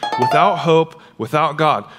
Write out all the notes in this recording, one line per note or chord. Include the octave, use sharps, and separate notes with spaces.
G#5
A4
A5
F5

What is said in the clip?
without hope, without God.